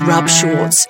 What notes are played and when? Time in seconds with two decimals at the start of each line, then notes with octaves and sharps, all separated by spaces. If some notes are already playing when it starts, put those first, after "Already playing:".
Already playing: D3
0.26 E3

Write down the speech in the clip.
Rub shorts,